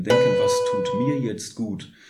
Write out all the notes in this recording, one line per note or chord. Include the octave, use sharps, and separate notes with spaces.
B4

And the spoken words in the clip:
Denken, was tut mir jetzt gut?